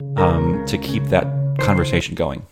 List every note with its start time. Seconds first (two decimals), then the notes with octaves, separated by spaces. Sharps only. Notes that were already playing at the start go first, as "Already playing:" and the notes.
Already playing: C#3
0.18 C#2 A#4
0.53 C#3
0.88 C#3
1.24 C#3
1.59 D#3 C5